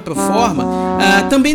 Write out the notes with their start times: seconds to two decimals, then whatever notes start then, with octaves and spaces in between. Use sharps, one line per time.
0.16 G3 C#4 D#4
0.56 F#3 A#3 C4
0.96 B3 C#4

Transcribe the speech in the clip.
pro forma, uh, também